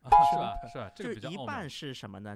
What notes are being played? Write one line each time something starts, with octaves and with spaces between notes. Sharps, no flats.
F5 G#5 B5